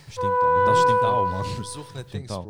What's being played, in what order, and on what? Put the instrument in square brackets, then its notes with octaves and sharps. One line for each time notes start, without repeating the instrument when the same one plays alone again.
[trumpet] B4